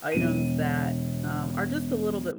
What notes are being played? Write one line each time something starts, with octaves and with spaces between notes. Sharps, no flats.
E1 B2 D#7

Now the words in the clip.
items that um, are just a little bit